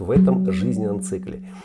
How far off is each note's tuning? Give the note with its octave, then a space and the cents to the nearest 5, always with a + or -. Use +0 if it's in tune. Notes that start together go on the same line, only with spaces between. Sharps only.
F#3 +25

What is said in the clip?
в этом жизненном цикле.